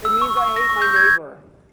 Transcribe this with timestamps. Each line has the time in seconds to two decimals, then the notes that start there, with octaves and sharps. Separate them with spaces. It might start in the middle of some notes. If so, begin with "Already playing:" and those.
0.05 E6
0.22 C#6
0.37 C#6
0.56 A#6
0.69 C#6
0.82 G6
0.96 G#6